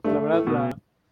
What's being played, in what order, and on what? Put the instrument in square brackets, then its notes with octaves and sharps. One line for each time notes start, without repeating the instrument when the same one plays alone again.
[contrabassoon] G2 [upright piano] A3
[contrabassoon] A2
[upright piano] B2